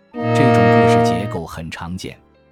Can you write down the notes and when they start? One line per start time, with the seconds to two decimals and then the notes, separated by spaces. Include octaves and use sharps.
0.17 A#2 A#3 D#4